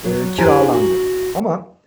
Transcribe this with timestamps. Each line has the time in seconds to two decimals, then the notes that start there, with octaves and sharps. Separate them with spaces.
0.04 F#3
0.38 D4 E4 G4 A#4 C5 G#5
0.72 F#4